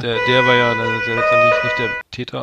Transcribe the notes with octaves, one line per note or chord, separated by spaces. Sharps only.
B4
B4
D#5
B4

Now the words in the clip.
Der, der war ja dann letztendlich nicht der Täter.